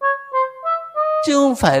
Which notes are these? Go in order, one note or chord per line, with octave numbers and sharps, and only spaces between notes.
C#5
C5
E5
D#5